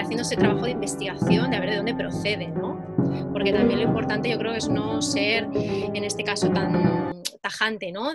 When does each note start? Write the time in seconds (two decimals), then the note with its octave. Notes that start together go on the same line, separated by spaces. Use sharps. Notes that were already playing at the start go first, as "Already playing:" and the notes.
Already playing: A1 G2 D#3 F3
0.37 F#3
0.41 D2 C#3 E3 G3
1.22 E3
1.27 F#1 F2 C3 D#3 F3
2.13 A1 G#2 D#3
2.56 F#3
2.98 F#1 F2 C#3 E3
3.41 G3
3.52 G#3
3.58 B3
3.62 A#3
3.73 B3
3.84 G1 F2 C3 D#3
4.63 D4
4.70 A#1 A2 E3 C#4
4.91 D4
5.13 C#4
5.35 G#3
5.55 A1 A2 E3 G#3
5.69 G3
5.82 G#3
6.42 A1 G2 D#3 F#3
6.52 F3
6.63 F3
6.74 F3
6.84 E3